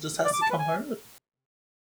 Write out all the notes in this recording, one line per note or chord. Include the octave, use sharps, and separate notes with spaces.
D5
D6
A5
B4
G#5